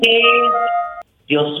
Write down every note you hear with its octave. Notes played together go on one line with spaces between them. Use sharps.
D#5
F5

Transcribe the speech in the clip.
que, Dios